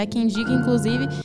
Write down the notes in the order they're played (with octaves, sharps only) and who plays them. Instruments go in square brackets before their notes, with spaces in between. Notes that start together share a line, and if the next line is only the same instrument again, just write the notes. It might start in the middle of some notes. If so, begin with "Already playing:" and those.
Already playing: [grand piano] G#2 F3 A3
F6
F#2 D3 F3 A#3 F#6
F#6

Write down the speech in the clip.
Há quem diga, inclusive,